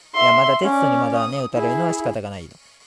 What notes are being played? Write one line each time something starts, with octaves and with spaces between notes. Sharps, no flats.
E5 C6
C#4 D5
D#6
E4 G#4